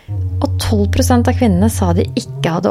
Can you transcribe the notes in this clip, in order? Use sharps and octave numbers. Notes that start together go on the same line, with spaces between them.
G#2
F#2
F#2
F#2
F#2
F2
F#2
F2
F2
F#2
F#2
F2
F#2
C3
C3
C#3
D#3